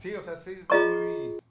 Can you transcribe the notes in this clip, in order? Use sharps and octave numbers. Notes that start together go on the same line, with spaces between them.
F4 G#4 D#5 A#5 C#6